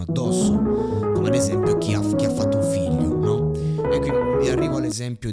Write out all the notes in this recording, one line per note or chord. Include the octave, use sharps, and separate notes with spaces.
E3
B2
F#3
C#2 G#3
A3
B2 G#4
A4
G#2 A4
G#4
E3 F#4
C#4
G#2
F#4
E3 G#4
E4
G#2 D#4
D#4
E3 C#4
B3
G#2 C#4
E3
D#2 B3
D#4
D#3 F#4
G#4
D#2
D#3
A4
C#2 B4
B4
B2 B4
B4
C#2 G#4
F#4
B2 E4
D#4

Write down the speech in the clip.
addosso, come ad esempio chi ha, chi ha fatto un figlio, no? E qui arrivo all'esempio